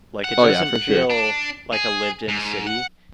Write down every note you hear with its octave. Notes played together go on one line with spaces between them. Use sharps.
F#5
D4
G#4
G#2
F#5